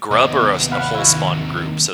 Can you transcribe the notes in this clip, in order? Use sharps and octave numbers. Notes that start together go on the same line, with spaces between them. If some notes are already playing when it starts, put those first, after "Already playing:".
D#2 C3 B3 D#5
F5 F#5 B5
D#3 E4 F#4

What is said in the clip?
grub or a, a whole spawn group? So